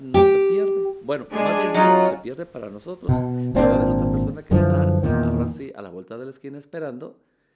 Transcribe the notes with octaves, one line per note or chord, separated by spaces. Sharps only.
G4
G#3 D4 G#5
F#3 C#4 D#4 F4 F#4
B2
G#1 A#2 C4 D4
F#2 D3 E3 F3
E2 A#2 D#3